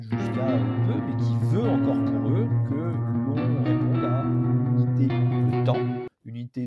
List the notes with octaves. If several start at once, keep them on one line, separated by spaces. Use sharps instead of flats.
A#2
G3
A#2
C4
A#2
A#2
A#2
A#2
A#2
A#2 C#4
A#2
A#2
A#2
A#2
A#2
A#2
A#2
B2 D4
B2
D#4
B2
E4
B2
B2
B2
B2
B2
B2 F4
B2 F#4
B2 F#4
B2 F#4